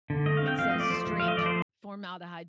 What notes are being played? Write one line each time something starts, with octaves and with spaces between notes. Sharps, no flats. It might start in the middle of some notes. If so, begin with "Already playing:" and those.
D3
A3 D#5
F5
C4
G5
F3 F5
D#5
A3
D5
F3 C5
F3
A3 F5
D#5
F3 D5
C5